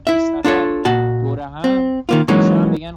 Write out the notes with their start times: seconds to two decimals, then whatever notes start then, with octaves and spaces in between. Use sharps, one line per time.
0.07 E4 E5
0.45 D4 F4 A4 C#5
0.85 A#2 F#4 A5
1.64 C4
2.09 D#3 A#3 F4
2.28 E3 F#3 G#3 A#3 C#4 D#4